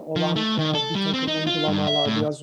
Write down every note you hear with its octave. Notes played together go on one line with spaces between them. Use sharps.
F3
A3
D#3
A4
G3
C4
D#4
F4
G2
E5
A2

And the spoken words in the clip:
olan e, bir takım uygulamalar, biraz